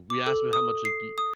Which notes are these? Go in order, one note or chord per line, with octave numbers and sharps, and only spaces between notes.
D6
A4
D#6
C7
D#6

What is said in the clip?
We asked him how much like he-